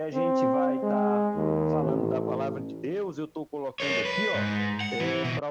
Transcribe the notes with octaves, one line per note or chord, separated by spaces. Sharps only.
C4
G#3
D#2
A1
A#4 C#5
B4
G#2
F#5
E3
B2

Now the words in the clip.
a gente vai estar tá falando da palavra de Deus. Eu estou colocando aqui, ó, é, para